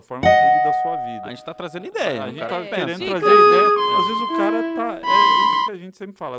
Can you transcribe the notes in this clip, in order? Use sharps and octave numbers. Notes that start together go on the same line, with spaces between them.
D#5 F#5
G#4 D#6
C6
E4
B5 C6